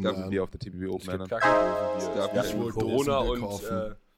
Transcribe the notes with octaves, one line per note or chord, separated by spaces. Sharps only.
D#4 G#4 C5 E5 G#6